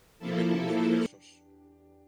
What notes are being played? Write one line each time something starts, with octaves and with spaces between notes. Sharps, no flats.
F3 A#3 E4 A4